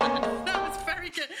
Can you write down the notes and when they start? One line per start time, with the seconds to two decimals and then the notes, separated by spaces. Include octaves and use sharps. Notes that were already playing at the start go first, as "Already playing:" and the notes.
0.01 A#3 B3 C#4
0.23 G#3 A#3
0.55 G4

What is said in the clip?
Then that was very good.